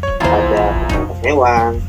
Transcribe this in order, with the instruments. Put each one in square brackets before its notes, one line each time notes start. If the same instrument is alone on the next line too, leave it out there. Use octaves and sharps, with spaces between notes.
[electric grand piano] C#5
[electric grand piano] E2 E4 A#5 [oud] F4 C5
[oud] B2 D#4